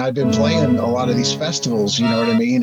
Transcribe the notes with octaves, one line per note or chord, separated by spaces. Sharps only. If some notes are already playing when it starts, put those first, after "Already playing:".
G2 A3 A#3 B4 E5
C#3 G#3
C#3
E5 A#5 D6 E6 F6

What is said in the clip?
I've been playing a lot of these festivals, you know what I mean,